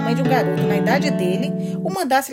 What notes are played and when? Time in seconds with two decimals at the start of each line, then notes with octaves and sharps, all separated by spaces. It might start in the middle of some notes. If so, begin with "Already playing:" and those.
Already playing: E3 C#4
0.25 D3
0.57 D3 F#3
0.90 A3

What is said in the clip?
mãe de um garoto na idade dele o mandasse